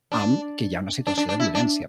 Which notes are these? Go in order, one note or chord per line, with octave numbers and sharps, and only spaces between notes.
D4
D4
D4
D4
E4
D4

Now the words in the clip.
amb que hi ha una situació de violència.